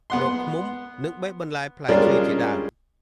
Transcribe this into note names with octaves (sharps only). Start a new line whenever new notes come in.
B3 F#5 C6
G3 G#3 C#4 D4 F4 A#4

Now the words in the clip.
រកឃ្មុំនិងបេះបន្លែផ្លែឈើជាដើម